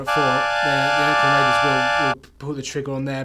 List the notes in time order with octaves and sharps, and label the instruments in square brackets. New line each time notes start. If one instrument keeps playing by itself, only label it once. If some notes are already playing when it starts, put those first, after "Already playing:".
[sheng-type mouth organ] D5 F5 G#5 A5 D6 F#6